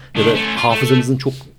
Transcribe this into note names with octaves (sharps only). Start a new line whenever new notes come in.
D#3 D4
A3 C#4
F4
A3